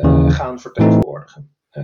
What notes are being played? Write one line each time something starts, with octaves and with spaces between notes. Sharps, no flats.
D#2 C#3 E3
A2 E3 A3 C4 D#4